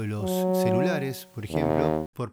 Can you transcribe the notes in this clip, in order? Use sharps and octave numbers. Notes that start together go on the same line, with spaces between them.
F#3
D#2